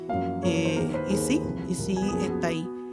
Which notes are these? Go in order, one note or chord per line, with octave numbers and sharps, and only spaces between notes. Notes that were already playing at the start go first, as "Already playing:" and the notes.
F#2 F3 A#3 F5
F#2 F3 A#3 C#5
C#5
C5
D#2 D#3 A#3 A#4
C5
D#2 D#3 A#3 G#4
C2 C3 F3
C2 C3 F3 A#4
F#2 F3 A#3 G#4
F#4